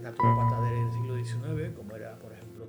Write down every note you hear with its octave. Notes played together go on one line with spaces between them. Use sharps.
A#2 B5